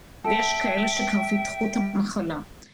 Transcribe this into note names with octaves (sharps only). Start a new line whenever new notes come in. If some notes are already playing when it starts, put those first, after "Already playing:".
A4 E5 G5